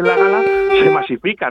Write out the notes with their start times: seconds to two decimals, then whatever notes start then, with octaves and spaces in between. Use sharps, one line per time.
0.05 A#4
0.17 G4
0.69 G4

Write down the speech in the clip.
en la gala se masifica,